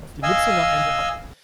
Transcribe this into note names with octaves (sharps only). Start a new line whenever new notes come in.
D#5 F5 G#5 E6